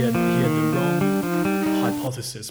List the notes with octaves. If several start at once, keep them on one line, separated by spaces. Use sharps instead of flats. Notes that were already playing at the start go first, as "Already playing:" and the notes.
Already playing: A#3
F3
D#3
F3
G3 D4
F3
D#4
G3
D#4
G3
D4